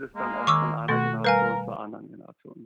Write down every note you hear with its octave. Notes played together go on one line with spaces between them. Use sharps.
G#3 A#3
D#3 C#6 D6 E6
B2 A3 F#4 A4
G3 A#4 B4 F5 G#5